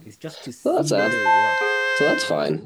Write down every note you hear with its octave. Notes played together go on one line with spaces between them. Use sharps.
C5
A5
G#4 A4 F#5